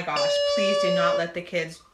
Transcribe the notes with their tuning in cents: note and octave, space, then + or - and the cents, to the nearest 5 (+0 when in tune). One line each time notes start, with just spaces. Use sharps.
D5 -35